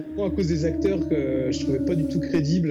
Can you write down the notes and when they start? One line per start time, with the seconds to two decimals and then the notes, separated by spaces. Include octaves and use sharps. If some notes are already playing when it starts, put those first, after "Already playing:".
Already playing: D3 D#4
0.11 D#2
0.29 D#2 D4
0.46 D#2
0.55 D#4
0.63 D#2 E4
0.77 D3 D4
0.88 D#4
0.99 D3
1.11 D4
1.17 D3
1.34 D3 C#4
1.52 D#2
1.62 D4
1.70 D#2 C#4
1.87 D#2
1.99 C4
2.05 D3 C#4
2.22 D#2
2.40 D#2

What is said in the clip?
vraiment à cause des acteurs que je trouvais pas du tout crédibles.